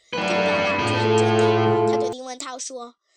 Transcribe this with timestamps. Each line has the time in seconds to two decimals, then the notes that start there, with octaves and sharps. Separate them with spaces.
0.13 E3 F#3 A3 D4 B4
0.79 A2 A3 F4 G#4 A4